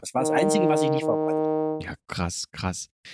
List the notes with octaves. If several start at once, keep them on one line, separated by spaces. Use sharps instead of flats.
D#3
D#3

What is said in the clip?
Das war das Einzige, was ich nicht vorbereitet. Ja, krass, krass.